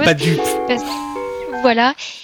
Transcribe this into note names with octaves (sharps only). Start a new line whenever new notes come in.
E4 F#4 G#4 A4
C#4 F#4 B4 F#5 G#5 C#6
D4 G#5
A#5 C6
G4 B4 A#5
F#5 A5 G6